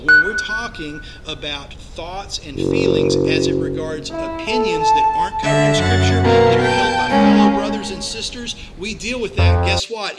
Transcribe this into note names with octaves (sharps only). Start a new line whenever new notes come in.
F#6
F#1
E4
A4
A5
D3 E5
F#2 F#5 A6
B2 A#3
G5 A5
G#3 A#3 C#4
F2